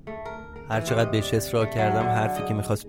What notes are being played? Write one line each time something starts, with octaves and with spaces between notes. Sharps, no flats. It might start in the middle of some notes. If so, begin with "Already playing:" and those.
A3
A#4
A#4
E3
C3
D#5
D5
A3
F#3
D3
D3
D#5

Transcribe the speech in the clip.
هر چقدر بهش اصرار کردم حرفی که می‌خواست